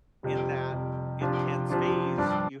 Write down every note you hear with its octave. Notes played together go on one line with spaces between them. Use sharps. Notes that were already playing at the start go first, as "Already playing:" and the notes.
F2 C3 G3
F2 C3 G3
C3 F3 D4 F4
C3 F3 D4 F4
G2 F3 D4